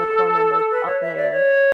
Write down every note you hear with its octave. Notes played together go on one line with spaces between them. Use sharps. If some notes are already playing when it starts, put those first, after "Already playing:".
Already playing: A4
B4
C#5
E5
D5
C#5